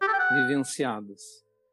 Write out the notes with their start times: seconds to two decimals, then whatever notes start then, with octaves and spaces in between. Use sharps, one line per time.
0.02 G4
0.07 A4
0.13 G5
0.19 F#5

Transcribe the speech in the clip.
vivenciadas.